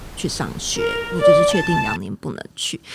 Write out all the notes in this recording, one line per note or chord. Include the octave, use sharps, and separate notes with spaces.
A#4
D5
A5